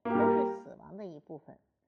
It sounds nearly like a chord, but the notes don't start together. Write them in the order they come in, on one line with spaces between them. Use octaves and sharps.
A#3 G4 G3 A#4